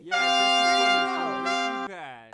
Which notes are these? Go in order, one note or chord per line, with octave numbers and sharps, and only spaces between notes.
C4 G4 F5
F5